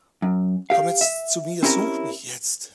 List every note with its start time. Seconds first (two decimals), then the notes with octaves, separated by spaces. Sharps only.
0.22 F#2
0.70 G4 F5
1.01 E5
1.63 C4 C#4 E4 G4 A#4